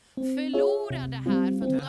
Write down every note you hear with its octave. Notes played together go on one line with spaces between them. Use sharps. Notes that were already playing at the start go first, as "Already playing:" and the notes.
C4
F4 G#4 C#5 E5
C3
G3 C4 F4
C4